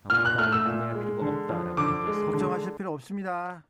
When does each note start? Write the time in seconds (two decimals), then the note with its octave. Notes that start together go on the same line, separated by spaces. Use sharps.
0.10 A#2 F6
0.25 F#6
0.38 A3 F6
0.52 E6
0.65 A#2
0.94 G#3
1.21 D3
1.50 F3
1.77 D3 D6
2.06 G#3
2.34 D3